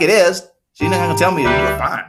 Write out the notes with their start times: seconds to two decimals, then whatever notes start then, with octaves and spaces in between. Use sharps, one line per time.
0.81 G#2 G#3 D4 G4 A#5
1.45 D2 G3 B4 E5